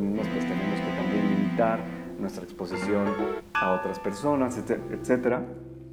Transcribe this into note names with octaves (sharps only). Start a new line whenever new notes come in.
F3 B3 C4 E4
F#2 A#4 A5 F6 C7
G2 C7
A4 C#5 C#6
E4 F#4 A4 A#4
A5 D6 F#6 G#6 D#7 E7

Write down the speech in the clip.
mismos, pues tenemos que también limitar nuestra exposición a otras personas, etc.